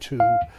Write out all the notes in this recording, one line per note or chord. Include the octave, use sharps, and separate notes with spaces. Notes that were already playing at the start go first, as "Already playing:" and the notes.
F5